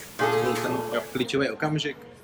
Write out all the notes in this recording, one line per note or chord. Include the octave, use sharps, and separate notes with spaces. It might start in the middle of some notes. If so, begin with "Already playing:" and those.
A#2 G#4 A4